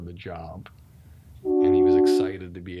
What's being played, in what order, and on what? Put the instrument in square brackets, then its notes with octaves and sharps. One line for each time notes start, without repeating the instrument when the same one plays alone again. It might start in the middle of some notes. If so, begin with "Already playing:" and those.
[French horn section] D4 F#4